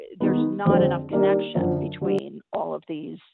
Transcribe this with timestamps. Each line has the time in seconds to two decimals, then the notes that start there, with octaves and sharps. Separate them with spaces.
0.20 D#3 G#3 B3
0.66 F2 D3 F3 G#3 C4
1.10 D#3 G3 A#3 D4 G4
1.55 F#2 D3 F3
2.01 D3 G3